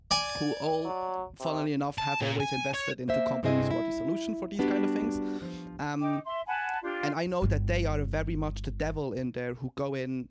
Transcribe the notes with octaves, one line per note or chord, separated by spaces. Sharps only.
D5 G#5
F#3
C3
A5
A#2
G#5
C#5
A#3 C5 E5
G2 C3 C4 E4 G#4 D#5
E4
G3 B3 D4 F#4 G4
F3
D#4 G5 D6
E5 C6
F#5 G#5 A5 B5
D4 F4 G4
G1 E4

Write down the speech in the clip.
who all funnily enough have always invested into companies who are the solution for these kind of things um, and I know that they are very much the devil in there who go in